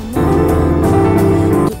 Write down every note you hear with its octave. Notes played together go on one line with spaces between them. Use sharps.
E2 D3 F3 A4
G4
A4
E2 D3 F3
G2 E3 G4
G4
A4
G2 E3 G4
D3 F3